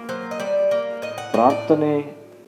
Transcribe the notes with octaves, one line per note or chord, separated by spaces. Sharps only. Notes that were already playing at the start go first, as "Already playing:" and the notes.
Already playing: A#3
F#3 C5
D#5
G3 D5
A#3
A2 D#5
F#5
A2 D#5
D5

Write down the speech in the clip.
ಪ್ರಾರ್ಥನೆ,